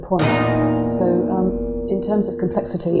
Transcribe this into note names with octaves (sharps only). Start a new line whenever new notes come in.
E2 A#2 D#4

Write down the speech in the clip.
point. So um, in terms of complexity,